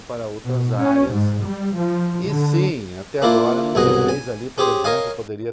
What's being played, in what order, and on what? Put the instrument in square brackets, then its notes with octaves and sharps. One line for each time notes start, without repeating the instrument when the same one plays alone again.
[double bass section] B2
C#4
G#2
G3
F3
D3
[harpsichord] A#3 D4 E4 F4 C5
C2 G#2 B2 F#3 G#4 D#5
G#5
C#4 G4 G#4 C5
A#4 C#5 D#5 F5 G#5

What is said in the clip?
para outras áreas e sim, até agora não se fez ali, por exemplo, poderia